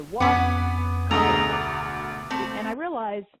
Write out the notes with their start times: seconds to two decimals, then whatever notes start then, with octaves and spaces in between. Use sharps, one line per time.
0.20 F2 B3 C#4 B4 F#5 D6
1.11 D2 B2 D3 G#4 A4 A#5 D#6 E6
1.53 D6 A6
2.30 A3 C4